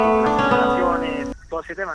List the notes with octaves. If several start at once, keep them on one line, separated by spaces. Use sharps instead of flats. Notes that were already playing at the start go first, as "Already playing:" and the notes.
Already playing: A3 B3
D4
C#4
B3